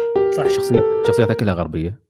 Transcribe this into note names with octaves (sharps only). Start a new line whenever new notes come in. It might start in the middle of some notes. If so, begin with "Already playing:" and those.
Already playing: A#4
G4
G4
A4
A#4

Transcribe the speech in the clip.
صح. شخصيات شخصياتها كلها غربية.